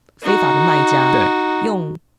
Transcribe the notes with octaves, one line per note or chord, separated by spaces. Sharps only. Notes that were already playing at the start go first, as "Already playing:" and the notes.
D#4 F#4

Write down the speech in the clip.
非法的卖家对用